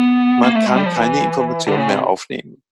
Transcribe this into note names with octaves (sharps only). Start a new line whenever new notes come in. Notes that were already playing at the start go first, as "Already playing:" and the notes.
Already playing: B3
A#3
A3
G#3
G3
F3
E3
D3
C#3
C3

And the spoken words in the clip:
man kann keine Informationen mehr aufnehmen.